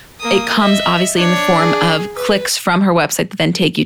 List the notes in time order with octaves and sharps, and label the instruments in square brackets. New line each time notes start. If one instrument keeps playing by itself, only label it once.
[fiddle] A#3 D#6
D#5 E5
[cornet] D4 [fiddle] C#5
[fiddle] G#4
B4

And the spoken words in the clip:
it comes obviously in the form of clicks from her website that then take you